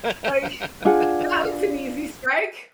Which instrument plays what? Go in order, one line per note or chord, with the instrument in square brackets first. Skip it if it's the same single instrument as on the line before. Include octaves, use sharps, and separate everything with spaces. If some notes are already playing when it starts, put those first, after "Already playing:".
[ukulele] D4 F4 G#4 F#5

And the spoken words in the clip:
Like, that was an easy strike.